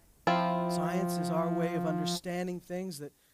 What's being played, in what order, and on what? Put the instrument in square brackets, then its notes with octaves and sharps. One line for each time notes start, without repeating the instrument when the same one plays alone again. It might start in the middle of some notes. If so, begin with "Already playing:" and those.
[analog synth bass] F3 [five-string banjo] C4 E4 F4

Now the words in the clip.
Science is our way of understanding things that